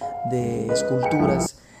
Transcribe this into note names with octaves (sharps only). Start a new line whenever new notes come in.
F5
C#2
B4 D#5
G5 C#7
C2 F3 E5